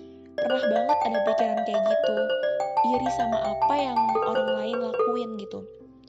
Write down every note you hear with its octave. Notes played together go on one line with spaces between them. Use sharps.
D5
C5
D5
F5
A5
G5
D5
E5
F5
F5
E5
E5
D5
C5
C5
C5
D5
G5
A5
G5
F5
F5
E5
G5
A5
G5
A5
G5
A4
B4
C5
C5
B4
B4
A4